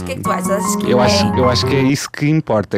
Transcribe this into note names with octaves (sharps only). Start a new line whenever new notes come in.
F#3 C#6
F#3 C#6
A#5
G#3 C6
G#3
A#5
F#2 G#5
F#2 G#5
A#5
F#3 C6
C3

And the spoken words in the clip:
O que é que tu achas? Achas que Eu é... acho, eu acho que é isso que importa.